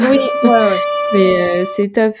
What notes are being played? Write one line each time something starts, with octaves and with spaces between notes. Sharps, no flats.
D5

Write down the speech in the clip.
Oui, ouais, ouais. Mais c'est top.